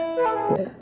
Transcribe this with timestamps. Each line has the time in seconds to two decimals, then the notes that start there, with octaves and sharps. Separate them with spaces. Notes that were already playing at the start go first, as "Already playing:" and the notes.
Already playing: E4
0.17 B4
0.26 A4
0.35 G#4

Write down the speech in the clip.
对。